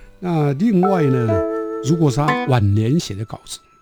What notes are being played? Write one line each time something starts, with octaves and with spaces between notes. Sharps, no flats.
A4 F#5 E6
E4
B3 C6 A6 B6